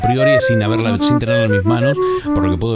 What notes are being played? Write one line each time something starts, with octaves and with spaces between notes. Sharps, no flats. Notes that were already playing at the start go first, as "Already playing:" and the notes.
F#5
D#5
C5
E4
A#3
D4
C#5
B4
E4
C#5
F#4
D4